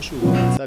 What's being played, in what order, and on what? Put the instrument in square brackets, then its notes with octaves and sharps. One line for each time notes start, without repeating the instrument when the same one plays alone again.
[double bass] B2 [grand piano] F#3 C#4 F4